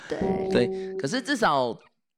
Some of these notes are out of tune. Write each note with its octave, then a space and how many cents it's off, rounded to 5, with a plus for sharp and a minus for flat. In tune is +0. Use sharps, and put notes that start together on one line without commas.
F#3 +45